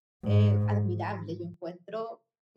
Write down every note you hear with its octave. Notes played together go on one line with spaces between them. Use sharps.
G#2